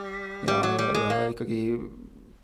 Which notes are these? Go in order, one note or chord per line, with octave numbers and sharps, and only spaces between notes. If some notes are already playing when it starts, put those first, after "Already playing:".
Already playing: G3
G3
F#3
G3
G#3
A#3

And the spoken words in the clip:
ja, ja, ja ikkagi